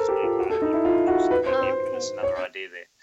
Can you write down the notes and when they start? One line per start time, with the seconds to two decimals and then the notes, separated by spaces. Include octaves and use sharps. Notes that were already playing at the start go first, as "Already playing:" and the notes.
Already playing: A4 A#4 C5
0.08 G4
0.23 F4
0.39 F#4
0.50 A4
0.62 D#4
0.73 E4
0.85 F4
1.07 F#4
1.31 B4
1.46 C5
1.62 C5
2.23 C#5